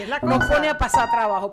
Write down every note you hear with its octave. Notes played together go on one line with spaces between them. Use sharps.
B2
F#6
A#5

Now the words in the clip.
es la cosa. nos pone a pasar trabajo.